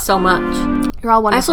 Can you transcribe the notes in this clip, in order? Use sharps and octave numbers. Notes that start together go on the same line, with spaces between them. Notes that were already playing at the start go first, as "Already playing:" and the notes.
F3 G#3 B3 D4 F4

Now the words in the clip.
so much. You're all wonderful.